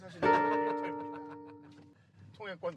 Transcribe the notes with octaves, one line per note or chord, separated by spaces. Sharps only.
D4 A4 A#4